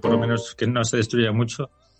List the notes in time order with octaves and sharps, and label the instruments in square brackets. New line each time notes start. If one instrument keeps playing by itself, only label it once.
[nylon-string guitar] F2 D3 G3 A#3 G4 A#4